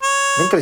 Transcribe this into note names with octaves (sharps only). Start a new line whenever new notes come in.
C#5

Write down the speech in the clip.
Mentre